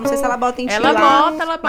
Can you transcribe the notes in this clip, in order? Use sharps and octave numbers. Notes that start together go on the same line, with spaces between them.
C#4
D#4
E4
D#4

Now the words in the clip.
Não sei se ela bota em ti Ela lá. bota, ela bota.